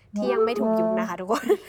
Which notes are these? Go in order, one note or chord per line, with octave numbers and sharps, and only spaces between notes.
G#3
G4
A4
G#4
A3